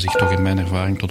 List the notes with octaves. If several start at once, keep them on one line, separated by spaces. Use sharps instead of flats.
A5
B4
A5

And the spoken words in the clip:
zich toch in mijn ervaring tot